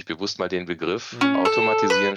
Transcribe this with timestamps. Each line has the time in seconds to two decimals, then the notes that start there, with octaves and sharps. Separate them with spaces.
1.21 C#4
1.45 A4
1.90 B4